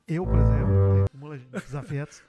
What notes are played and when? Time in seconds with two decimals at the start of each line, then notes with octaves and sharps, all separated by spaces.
0.24 A1
0.60 G2